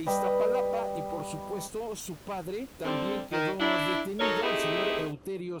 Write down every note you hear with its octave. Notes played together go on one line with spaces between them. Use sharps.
G3 B4 D#5 G5
D3 G3 C4
D#3
D4 E4
F#3 D#4 A4 A#4 C#5
A3 C4 D#4 E4 G4 G#4